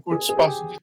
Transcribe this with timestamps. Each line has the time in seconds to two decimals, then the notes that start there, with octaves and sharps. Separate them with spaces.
0.12 G#4
0.29 G#4
0.37 G4